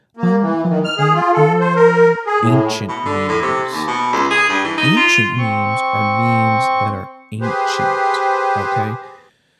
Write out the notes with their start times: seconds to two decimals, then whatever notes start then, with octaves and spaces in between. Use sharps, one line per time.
0.17 A#3
0.41 E3
0.69 D#3
0.84 F6
0.98 G#4
1.14 F4
1.33 A4
1.60 C5
1.75 A#4
2.26 G#4
2.41 A2
2.89 B2
3.06 D3
3.29 A2
3.42 C3
3.72 D#2
3.88 B2
4.12 C#2
4.31 G#4
4.49 G2
4.64 E3
4.78 D#4
4.96 F4
5.38 C4 C#6
7.41 G4 G#4 B4 C5